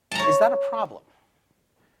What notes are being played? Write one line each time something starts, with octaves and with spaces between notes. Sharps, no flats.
C#5 A5 A#5